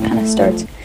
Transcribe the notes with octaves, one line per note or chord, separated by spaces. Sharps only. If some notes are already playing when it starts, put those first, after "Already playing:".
Already playing: A2
A3
F3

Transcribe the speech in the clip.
kind of starts